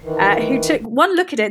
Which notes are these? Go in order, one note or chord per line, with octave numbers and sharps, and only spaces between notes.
D#3 E3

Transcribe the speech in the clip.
uh, who took one look at it.